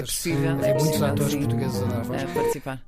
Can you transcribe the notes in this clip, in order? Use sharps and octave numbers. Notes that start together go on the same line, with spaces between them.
C#3
D#5
A#4
G#2
D3
A#2
F#3
G2
B3
F3
A#4